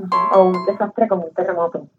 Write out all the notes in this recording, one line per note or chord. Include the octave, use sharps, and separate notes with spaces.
E4 A4 C#5 C6
C#6
C6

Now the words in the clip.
o un desastre como un terremoto.